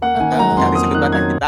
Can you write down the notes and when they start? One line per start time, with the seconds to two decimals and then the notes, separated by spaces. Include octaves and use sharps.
0.02 A#3 F#5
0.20 D#3 G#5
0.39 F#3 A#5
0.57 F2 C6
0.75 A#3 D#6
0.94 D#3 F#6
1.12 F#3 G#6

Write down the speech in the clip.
heeh. eh, dari sudut pandang kita